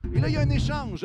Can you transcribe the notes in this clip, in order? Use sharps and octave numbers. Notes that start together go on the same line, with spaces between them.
F4
C#3
D#1
D2